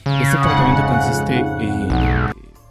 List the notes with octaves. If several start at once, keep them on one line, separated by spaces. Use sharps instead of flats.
C#3
F2 G#2 F#5
B1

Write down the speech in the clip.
este tratamiento consiste eh,